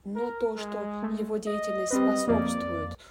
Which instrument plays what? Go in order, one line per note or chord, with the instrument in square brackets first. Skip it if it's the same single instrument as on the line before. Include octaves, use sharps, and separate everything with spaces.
[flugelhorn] A#4
G#3
[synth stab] A3
[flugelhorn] D#5
[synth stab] G3 C4 B4 [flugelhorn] D#5
[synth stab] F2 A#3 [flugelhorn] D5